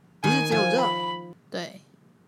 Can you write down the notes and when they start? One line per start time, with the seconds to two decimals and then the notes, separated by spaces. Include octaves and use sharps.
0.24 D#3 G#5
0.52 F3 G#5
0.80 B5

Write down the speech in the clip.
不是只有热，对，